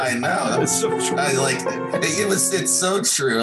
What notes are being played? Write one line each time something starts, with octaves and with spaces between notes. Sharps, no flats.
F#5
F3 F5
F3
A4
C3
F#4
C3 A4
F#4
F3 A4
F3
A#4
C3
C5
C3
F3 C#5
F3
C3
C3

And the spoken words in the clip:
I know. That was so true. I, like it was. It's so true.